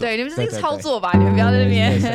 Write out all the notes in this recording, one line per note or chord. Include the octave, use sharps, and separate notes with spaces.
G2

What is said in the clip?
对，你们是一个操作吧？你们不要在那边